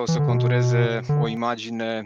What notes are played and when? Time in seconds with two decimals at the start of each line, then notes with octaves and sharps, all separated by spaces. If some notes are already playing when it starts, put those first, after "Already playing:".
0.08 E3
0.19 D3
0.28 B2
1.09 D3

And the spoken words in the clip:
o să contureze o imagine